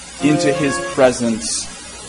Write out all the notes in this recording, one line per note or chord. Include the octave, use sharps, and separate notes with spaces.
F3
C#5